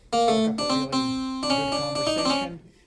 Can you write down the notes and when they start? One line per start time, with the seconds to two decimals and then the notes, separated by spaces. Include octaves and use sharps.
0.13 A#3
0.28 A3
0.58 D4
0.70 C4
0.93 C4
1.43 D4
1.50 C#4
1.72 D4
1.95 D4
2.07 D#4
2.18 D4
2.25 C4
2.30 C#4